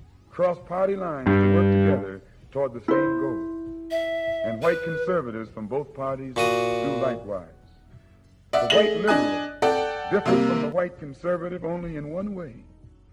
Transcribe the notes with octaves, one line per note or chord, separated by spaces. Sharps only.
G2
E4 C5
E5
B4
A#2 F#4 D#6
D5 E5 F#5
A3 G#4 A#6 F#7
D4 D#5 G#5 F#6
A4 D5 F#5 G5
C3 G3 A#3